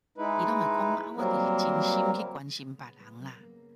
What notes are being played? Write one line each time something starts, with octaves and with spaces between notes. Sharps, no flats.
G#3 D#4 E4 B4
F#3 G3 A#3 C4 A#4